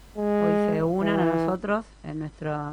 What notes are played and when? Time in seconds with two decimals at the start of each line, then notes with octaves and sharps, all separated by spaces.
0.17 G#3
1.02 E3